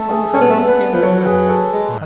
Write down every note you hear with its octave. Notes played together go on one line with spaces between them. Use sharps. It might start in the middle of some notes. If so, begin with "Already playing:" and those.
Already playing: A3 A4
G#4
C#4 A4
B3
A3
B3
B4 D5
F3 B4
F#3 A4 C#5
G#4 B4
A4 C#5
G#3